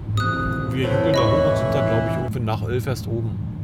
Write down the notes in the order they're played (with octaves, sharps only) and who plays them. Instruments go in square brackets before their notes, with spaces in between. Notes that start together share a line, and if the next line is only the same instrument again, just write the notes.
[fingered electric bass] E2 C3 [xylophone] D#6 F#6
[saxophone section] A2 B3 C4 [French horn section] E4 A4 C#5
[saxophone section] E3 [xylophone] D#5 B5 C#6